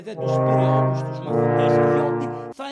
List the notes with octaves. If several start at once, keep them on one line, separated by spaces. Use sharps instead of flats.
C3 D#3
A#2 D3